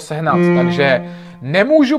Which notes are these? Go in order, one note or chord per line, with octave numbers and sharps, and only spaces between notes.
F3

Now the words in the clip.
sehnat, takže nemůžu